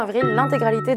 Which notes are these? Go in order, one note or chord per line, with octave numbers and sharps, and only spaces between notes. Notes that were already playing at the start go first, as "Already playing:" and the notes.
D3 F#4 E6 A#6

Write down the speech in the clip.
avril, l'intégralité